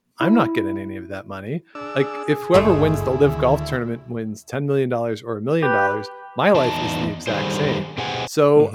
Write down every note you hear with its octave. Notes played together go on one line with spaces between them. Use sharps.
E4
D4 G#4 E6
G#1 D2 G2 G#3 A3 D4 E4
D1 D#3
G4 B4
E2 D#4 A5
D3 D#3 G3 G#4 C5
B2 G4 G#4 C5 F#5 G#5